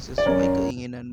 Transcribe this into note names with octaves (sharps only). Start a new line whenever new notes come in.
D5
F#2 A#4 C#5